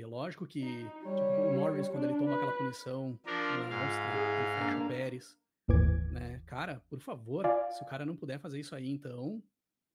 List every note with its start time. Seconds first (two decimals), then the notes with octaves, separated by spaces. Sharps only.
0.62 D#4
1.03 G3 C#5
1.93 D4
2.28 B4
3.26 F3 D4 F4 A#4
3.70 G#2 F5
4.09 E4 G#4
4.55 A#3 D4
5.68 G1 D#2 A2 E3 D6 G#6
7.44 F4 D5 F5 G#5